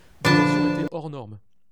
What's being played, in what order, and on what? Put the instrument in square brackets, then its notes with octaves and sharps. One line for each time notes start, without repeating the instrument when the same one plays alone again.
[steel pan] D3 F3 B4 [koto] D4 A5